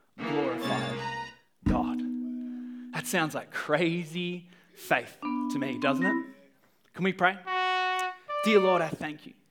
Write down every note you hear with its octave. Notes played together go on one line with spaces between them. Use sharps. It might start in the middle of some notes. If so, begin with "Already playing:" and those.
E3 A#3 B3
C2 G#3 A#3 C#4 C#5 A6
B4 A#5
B3 D#4
B3 D4
C4
E4 B5 A#6
F#4
D5